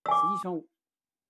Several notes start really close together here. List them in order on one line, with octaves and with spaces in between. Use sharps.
E6 G#5 D6